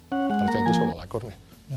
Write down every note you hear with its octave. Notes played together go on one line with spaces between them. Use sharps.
C#4 F#5
G#3 F#5
A#3 A#5
F3 G#5